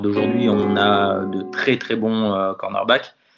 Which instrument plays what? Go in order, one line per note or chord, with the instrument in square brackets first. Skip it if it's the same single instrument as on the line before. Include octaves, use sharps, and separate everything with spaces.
[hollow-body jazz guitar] B2 G#3 C#4 [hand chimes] F#4
[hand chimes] G#4
F#4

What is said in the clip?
d'aujourd'hui, on a de très très bons euh, cornerbacks.